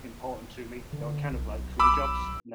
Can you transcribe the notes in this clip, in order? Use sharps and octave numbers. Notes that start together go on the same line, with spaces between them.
D3
B1
B1 B5 D6 E6